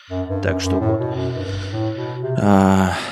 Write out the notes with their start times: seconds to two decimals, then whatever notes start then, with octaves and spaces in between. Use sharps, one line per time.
0.10 F#2
0.29 G2
0.46 F#2
0.63 F#2
0.80 A2
0.99 B2
1.16 F#2
1.34 G2
1.46 F#2
1.51 G2
1.70 A2
1.95 B2
2.22 C3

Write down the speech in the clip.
Так что вот.